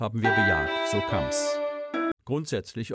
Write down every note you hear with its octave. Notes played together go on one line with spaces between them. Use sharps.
E4 G4
E4
D4
E4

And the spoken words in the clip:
haben wir bejaht, so Kamms. Grundsätzlich